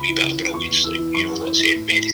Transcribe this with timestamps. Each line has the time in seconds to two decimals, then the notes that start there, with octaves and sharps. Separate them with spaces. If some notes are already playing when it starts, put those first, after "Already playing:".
Already playing: C#2 B5
0.08 E3
0.23 C#3
0.38 C#2
0.53 E2 C#6
0.69 E2
0.84 E3 E6
0.99 E3
1.14 F#2 C#6
1.29 F#2
1.45 E3
1.59 E3
1.75 A2
1.91 A2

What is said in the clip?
wee bit of brilliance, like, you know, let's say Mehdi